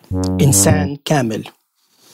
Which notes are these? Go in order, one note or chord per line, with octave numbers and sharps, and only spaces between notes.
F#2
G2
F#2